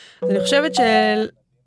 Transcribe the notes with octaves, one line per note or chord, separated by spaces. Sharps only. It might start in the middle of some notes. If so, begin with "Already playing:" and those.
F#3 B4
C#5
B4
F#3
F#5
F5
F#5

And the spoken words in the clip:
אז אני חושבת של